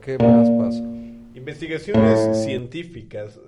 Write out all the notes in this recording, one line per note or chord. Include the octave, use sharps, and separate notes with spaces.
A#2
A2